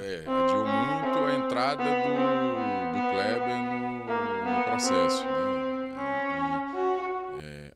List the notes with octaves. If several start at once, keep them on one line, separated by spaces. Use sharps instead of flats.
C4
C#4
C4
B3
C4
B3
B3
B3
A#3
B3
C4
C4
C#4
F#4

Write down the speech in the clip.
É, adiou muito a entrada do, do Kleber no, no processo. Né? e, e é,